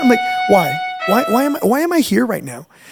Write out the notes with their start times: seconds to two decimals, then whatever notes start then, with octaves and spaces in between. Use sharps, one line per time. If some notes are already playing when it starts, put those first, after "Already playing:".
Already playing: F#5
1.00 E5